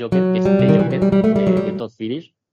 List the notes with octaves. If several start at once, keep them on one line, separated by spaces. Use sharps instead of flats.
F#3
G3
C3
D#3
E3
F#3
G3
G3
A3
G3
F#3
G3